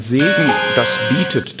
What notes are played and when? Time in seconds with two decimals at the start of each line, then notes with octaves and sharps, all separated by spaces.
0.20 F#3 F#4 D5 F#6 G#6
0.48 F#3 G#4 A#4 C5 G#5 A5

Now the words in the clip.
Segen das bietet,